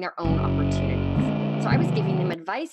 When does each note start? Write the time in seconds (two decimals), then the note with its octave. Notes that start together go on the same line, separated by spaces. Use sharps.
0.25 F#1 F#2
1.16 D3 G#3 A#3 C4
1.71 C3 D#3 F#3 A#3